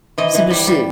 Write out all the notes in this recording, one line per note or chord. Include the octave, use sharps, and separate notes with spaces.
E3 D#5
E3
G3
G3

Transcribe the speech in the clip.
是不是？